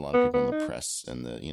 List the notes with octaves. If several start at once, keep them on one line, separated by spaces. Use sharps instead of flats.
B3
B3
D#4